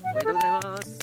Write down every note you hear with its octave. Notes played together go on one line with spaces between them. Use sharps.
F#5
D#5
A4
A5